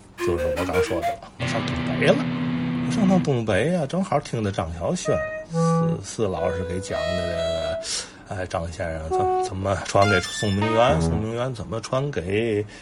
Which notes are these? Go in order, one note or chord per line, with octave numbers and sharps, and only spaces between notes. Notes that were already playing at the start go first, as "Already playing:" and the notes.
F4
C5
C#4
A#4
E4
F5
E2 C3
D#5
E3
B4
D#5 E5
E5
F#4
F5
A6
D#4
E2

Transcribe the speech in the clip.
就是我刚说的了，我上东北了。我上趟东北啊，正好听的张小轩四四老师给讲的这个。哎，张先生怎怎么传给宋明元？宋明元怎么传给